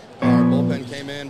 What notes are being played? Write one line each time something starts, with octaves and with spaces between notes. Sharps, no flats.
A#2 F3 B3 C#5